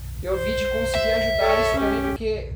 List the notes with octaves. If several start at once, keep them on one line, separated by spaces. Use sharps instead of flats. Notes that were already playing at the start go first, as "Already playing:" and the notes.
C5
E5
A4 C#5
C#4 G4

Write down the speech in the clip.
eu vi de conseguir ajudar isso também, porque